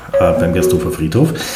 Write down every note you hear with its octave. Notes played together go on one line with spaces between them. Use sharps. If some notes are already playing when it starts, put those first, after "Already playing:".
C#5
B3
F#4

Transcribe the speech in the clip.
äh, beim Gersthofer Friedhof.